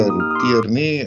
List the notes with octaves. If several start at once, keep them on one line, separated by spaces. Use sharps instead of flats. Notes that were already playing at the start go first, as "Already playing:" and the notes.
Already playing: A#3 D#4 G4
D#6
F6
D#6
C6
D6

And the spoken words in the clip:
roteer nie.